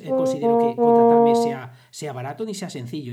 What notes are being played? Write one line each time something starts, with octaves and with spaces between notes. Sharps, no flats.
C4
A#3
A#3